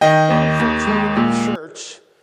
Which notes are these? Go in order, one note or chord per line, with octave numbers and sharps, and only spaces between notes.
D#3 D#5 G5
D#2
D#2
G#3
A#2